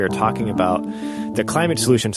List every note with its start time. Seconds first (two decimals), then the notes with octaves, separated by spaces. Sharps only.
0.08 C2
0.24 C2
0.39 A3
0.56 D4
0.70 A3
0.86 A3
1.02 D4
1.17 A3
1.32 A2
1.48 A3
1.63 A2
1.79 A#2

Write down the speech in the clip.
were talking about the climate solutions